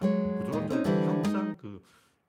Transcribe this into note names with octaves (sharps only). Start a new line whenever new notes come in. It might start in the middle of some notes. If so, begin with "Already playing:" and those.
F#3 G#3 C#5
D#2 A#2 G#3 D#4
C4 C#4 D#4
D3 E3 G3 D4 E4 C5
G#3 D#4